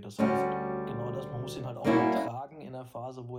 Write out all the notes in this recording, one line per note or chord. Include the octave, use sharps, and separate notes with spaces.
D2 G3 C#4 F#4 G4
G3 A#3 B3 C#4 E4 F#4